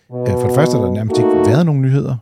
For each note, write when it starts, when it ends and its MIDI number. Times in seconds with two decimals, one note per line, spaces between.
0.12 1.00 47
1.10 1.54 57
1.10 1.54 58
1.10 1.54 63
1.10 1.54 66